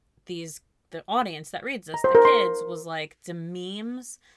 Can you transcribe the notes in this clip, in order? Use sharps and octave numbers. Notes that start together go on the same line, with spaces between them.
A#5
C5
A#4
C6